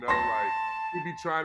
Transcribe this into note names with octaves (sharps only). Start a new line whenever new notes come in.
A5 C6 A#6